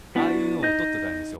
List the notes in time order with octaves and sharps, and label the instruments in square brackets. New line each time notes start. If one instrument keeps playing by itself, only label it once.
[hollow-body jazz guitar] B3 D4 F#4 [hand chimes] E4
[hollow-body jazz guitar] D#4 [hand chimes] G6 A#6